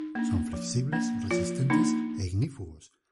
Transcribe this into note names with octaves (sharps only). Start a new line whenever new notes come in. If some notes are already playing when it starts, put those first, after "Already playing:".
Already playing: D#4
A#3 D4
F3
A#3 D4
F3 F4
A#3 D4 D#4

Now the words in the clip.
Son flexibles, resistentes e ignífugos,